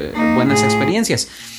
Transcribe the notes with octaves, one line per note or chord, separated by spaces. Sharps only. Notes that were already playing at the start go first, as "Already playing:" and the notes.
A#3 D#4
A2 G#4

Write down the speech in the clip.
buenas experiencias.